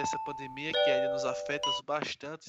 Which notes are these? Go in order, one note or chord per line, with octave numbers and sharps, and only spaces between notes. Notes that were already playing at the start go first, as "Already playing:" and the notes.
Already playing: A5
B4 D5 G5
B5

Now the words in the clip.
essa pandemia que ainda nos afeta bastante,